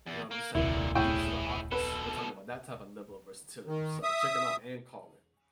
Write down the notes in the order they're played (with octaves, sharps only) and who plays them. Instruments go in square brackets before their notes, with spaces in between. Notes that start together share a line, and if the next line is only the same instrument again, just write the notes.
[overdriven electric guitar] E2
A#3
[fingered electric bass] D#1 C2 [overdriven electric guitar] A#2 D3 [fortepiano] E4
[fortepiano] A2 G5 C#6 [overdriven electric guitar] E4 G#4
[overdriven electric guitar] B2 A4 [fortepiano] B4
[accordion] D#3
E5 D#6